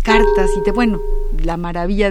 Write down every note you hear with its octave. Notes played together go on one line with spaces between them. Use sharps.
G4 G#4 G#5 A#5 G6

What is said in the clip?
cartas y te, bueno, la maravilla